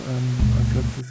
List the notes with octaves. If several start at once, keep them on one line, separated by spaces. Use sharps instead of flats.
C#2 A#2